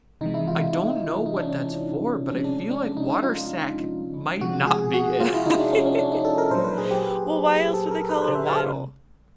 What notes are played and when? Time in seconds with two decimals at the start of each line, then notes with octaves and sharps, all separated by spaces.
0.21 C3 E3 G#3 D#4
0.34 E4
0.48 F4
0.60 E4
0.73 D#4
1.26 D#4
1.34 D4
1.42 C#4
1.50 D4
2.31 C3 F3 G#3 C#4
2.44 D4
2.71 D4
2.97 D#4
3.10 D#4
3.23 F4
4.41 C3 F3 G#3 F#4
4.67 G#4
4.94 F#4
5.20 F4
5.34 E4
5.46 D#4
5.60 D4
5.73 C#4
5.86 C#4
5.99 D4
6.12 D#4
6.25 A4
6.38 A#4
6.51 A#2 F#3 C5
6.64 B4
6.78 G#4
6.91 G4
7.56 G#4
7.74 A4
7.91 A#4
8.09 B4
8.22 C5
8.35 E5
8.48 F5